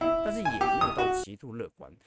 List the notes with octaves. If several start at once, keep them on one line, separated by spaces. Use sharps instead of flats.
E4
G#5
G4
D#6
F#4